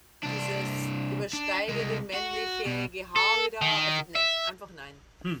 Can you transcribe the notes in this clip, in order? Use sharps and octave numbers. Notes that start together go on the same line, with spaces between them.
C2 D4
D4
C2 G#3
F#4
B2
A4
D#3
E5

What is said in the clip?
dieses übersteigende männliche Gehabe da. Also, ne, einfach nein.